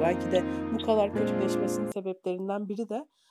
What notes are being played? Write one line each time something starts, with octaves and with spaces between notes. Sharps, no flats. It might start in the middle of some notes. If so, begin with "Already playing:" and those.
Already playing: F2 D#3 A#3 C4 D#4
A#2 G#3 C4 D4 F4